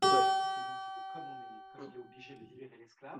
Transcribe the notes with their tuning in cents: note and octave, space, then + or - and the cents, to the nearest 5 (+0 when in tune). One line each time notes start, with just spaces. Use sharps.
G4 -35